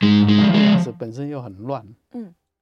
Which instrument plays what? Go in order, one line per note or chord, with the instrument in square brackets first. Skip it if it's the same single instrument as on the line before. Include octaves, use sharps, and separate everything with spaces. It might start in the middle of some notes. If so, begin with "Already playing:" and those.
[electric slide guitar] G#2 G#3
G#3
F3
G#3